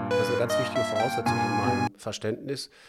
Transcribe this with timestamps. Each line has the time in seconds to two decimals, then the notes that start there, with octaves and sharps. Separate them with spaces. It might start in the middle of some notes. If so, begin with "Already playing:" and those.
Already playing: G2 A#2
0.11 B4
0.50 D#5
0.76 E5
0.96 E5
1.00 G5
1.26 G2 A#2 G#5
1.64 B2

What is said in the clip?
Das ist eine ganz wichtige Voraussetzung in meinem Verständnis.